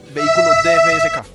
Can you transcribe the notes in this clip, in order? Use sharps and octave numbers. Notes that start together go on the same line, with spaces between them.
E5